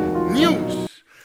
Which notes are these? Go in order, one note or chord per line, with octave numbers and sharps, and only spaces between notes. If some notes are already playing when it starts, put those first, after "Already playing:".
Already playing: F1 D#2 D#3 G#3 F#4
F4
B1 A#2 F#3 D#4
D#4